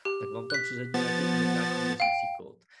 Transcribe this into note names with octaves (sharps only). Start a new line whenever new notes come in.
G4
F#6 B6
F3 B3 A6
F5 G5